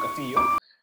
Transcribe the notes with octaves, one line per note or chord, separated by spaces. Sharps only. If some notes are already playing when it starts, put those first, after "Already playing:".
Already playing: C#6
D6